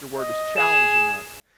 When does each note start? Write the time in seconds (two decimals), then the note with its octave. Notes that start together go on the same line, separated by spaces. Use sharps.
0.18 D#5
0.56 G#4 E7